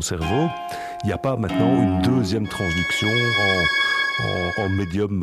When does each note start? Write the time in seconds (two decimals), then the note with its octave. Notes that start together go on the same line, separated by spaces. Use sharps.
0.21 F4 G5 G#5
1.49 F#2
2.50 C#6 G#6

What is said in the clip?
cerveau, il n'y a pas maintenant une deuxième transduction en, en, médium